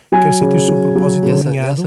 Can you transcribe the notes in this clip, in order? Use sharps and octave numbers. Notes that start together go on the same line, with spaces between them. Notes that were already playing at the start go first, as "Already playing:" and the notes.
F#3 G#5
C#3
F#3
F#3
C#3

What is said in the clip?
Quer sentir o seu propósito e essa, alinhado.